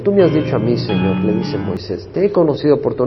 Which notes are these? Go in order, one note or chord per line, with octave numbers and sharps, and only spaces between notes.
F2 B2 D3 C5
G2 D3 F#3 G#5
D3
G2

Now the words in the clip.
Tú me has dicho a mí, Señor, le dice Moisés, te he conocido por tu